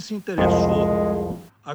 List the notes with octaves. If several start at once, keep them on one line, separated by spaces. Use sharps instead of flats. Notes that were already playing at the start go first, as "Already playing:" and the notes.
C2 F2 G#3